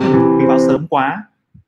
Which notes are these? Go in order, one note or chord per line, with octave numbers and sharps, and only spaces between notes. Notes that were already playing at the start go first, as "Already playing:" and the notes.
Already playing: C3
E3
C4